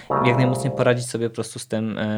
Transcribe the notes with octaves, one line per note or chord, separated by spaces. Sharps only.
C2 C#3 A3 E4 F4 A#5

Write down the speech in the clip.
jak najmocniej poradzić sobie po prostu z tym,